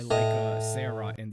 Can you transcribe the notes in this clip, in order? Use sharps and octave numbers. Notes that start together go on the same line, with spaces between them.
A2 D#5